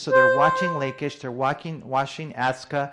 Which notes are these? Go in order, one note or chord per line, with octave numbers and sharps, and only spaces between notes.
C5
C5